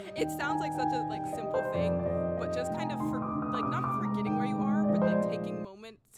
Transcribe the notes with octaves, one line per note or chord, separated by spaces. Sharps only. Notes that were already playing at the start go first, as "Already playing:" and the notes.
Already playing: G3 D#5
D#2 G5
A#5
D#3 G#5
G5
D#3 G#5
G3 G5
D#5
G3
C5
F2 D5
D5
F2 D#5
D5
G3 D#5
G5
F1 A#5
G#5
D#2 C6
D#6
D6
D3
D#6
D6
C3 D#6
D6
G#3
A#5
D#3 G5
G#3
D5
F3 D#5
C5
D5
G#3